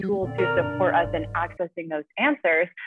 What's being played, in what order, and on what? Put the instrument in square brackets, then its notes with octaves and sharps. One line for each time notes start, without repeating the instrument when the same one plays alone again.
[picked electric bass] A#2 D3 C4 [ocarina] D5
[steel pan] A#4
[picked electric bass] G2 B2 D4
F#1 G#2